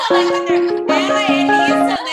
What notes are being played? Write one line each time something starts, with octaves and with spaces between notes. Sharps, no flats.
F4 C#5
C#5
F4
G#4
C#4 D#5
C#5 D#5
C#4 D#5
G#4 G#5
F5
C#4 D#5
F5